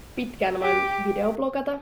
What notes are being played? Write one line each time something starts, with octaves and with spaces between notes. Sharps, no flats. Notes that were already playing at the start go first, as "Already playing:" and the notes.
G4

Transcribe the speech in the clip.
pitkään mä oon videoblogata.